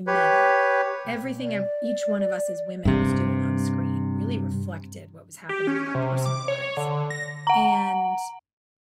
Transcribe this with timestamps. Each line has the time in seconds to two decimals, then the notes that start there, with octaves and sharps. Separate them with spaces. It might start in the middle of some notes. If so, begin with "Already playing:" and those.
0.07 G4 B4 C#5
1.41 D5
2.85 G2 C3
5.49 G4
5.67 C#4
5.95 C3
6.26 D6
6.48 C#5
6.77 D3
7.10 A#6
7.47 F#5 A#5